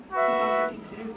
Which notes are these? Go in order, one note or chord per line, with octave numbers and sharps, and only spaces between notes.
F#4 B4 E5